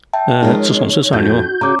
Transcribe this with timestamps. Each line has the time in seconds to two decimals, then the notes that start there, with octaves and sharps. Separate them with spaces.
0.13 E5 G5 A5
0.43 F3 G#3 D#4 A#4 C#5
1.13 F2 F#4 G6
1.61 C#3 A#5 D6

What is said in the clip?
Eh, Så sånn sett så er den jo